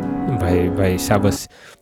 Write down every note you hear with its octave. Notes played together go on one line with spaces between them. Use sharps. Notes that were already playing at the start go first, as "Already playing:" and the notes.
Already playing: G#1 F#2 C#3 F#3 B3
C#2 C#3 F3 B3
F1 C#3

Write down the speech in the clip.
vai, vai savas